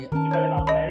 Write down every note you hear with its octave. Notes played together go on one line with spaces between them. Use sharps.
D#3 C#4 A#4 A5
C5 C#5
D#5 B5